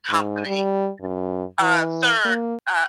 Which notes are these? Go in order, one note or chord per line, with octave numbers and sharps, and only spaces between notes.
G#2
G3
F#2
E3
A#3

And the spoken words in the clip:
company. Uh, third, uh,